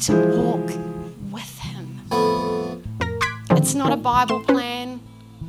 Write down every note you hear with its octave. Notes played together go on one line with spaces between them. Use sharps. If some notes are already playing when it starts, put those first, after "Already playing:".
E3 F3 G#3 E4 G#4 C5
F2 A3 B3 E4 F#5
F2 A#4 A#6
C6 D6 F#6 G#6 B6 D7
D3 D#3 F3 G#3 C4
A#2 D#3
A3 C6 E7
C#4 B4 C5